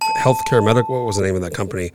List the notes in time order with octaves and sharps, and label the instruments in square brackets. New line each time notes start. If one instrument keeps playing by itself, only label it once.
[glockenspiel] A5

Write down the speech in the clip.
healthcare medical. What was the name of that company?